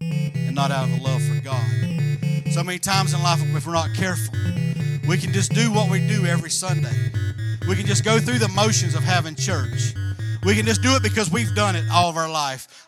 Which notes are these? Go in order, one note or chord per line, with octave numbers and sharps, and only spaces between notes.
E3
D3 F3
C3 E3
D3 F3
D3
C3 E3
A#2 D3
A2 C3
F3
E3
A#2 D3
D3 F3
D3 F3
A#2 D3
G2
A2
A2
G2 A#2
F3
C3 E3
E3
A#2 D3
A#2 D3
A2 C3
D3 F3
C3 E3
A#2 D3
A#2
A2 C3
G2 A#2
A2
G2 A#2
A#2
A2 C3
A#2 D3
A2 C3
A2 C3
C3
G2 A#2
A#2
A2 C3
G2
A2
G2
A2
G2
A2
G2
A2